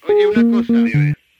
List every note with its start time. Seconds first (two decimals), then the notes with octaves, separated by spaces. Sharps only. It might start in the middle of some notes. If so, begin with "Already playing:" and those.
0.09 G#4
0.36 A#3
0.70 A#3
0.94 D3